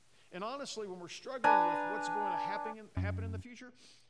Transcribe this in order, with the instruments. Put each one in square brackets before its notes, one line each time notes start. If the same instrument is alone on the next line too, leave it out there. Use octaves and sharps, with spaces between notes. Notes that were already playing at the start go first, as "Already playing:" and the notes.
[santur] D4 B4 G#5 A#5
[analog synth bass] F#2